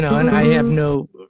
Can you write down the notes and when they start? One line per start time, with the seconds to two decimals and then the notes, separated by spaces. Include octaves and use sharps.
0.11 A3
0.21 B3
0.32 G#3
0.42 A#3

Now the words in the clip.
know, and I have no